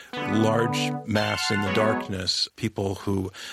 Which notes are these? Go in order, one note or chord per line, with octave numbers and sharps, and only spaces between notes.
D3 B3
F#5 A5 C6 F6
F#3 G#3 B3 C#5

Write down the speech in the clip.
large mass in the darkness, people who